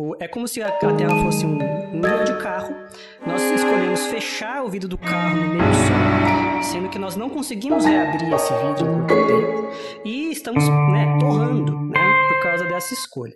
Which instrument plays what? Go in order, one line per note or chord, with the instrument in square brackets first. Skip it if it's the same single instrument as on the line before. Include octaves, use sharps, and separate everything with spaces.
[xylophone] D5 A#5
[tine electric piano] D#3 F#3 G#3 [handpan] G#4
[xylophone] A5 D#7
[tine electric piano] G3 [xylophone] D5
[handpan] F#4 A4 D#5 [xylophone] E6 G#6 A6
[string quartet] C4 D4 G#4
[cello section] F3 D#4
[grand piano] B1 G2 G#3 [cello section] D4 E4 F#4
[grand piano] A#5 D7
[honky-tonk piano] D#4 A#4 E5 G#5
G#5 A5 A#6
A#4 C#5 D#5 G5
E3
A3 C#4 G#4 C#6 B6 C7
[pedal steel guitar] D3
C5